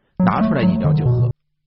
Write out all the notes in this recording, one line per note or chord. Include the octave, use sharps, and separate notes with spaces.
F#3
A3
F#3
D3
B2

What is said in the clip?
拿出来饮料就喝。